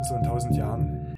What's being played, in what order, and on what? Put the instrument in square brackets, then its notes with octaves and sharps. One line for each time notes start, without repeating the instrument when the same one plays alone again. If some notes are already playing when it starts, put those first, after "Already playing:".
Already playing: [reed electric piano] D2 C3 F5
D2
D2
D2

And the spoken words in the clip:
so in tausend Jahren.